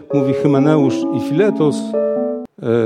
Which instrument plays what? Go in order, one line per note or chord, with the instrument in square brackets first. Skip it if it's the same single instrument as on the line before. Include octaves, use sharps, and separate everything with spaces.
[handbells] G#4 C#5
G#4
C4
E4
C#4
C#4
A3
A3
A4 D5
B3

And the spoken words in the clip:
Mówi Hymeneusz i Filetos. E,